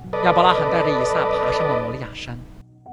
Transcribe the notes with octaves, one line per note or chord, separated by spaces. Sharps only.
A4 B4 D5 D#5